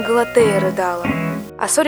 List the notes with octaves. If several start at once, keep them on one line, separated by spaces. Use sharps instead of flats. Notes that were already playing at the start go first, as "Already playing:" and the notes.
Already playing: D#5 F5
E3 G#3 C#4
E3 G#3 C#4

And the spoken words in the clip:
Галатее рыдала. А